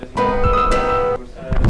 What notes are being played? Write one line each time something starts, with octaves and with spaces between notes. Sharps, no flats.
G#2 D#3 G#3 B3 B5
E6
D#6
E6
G#2 D#3 G#3 B3 E6
E6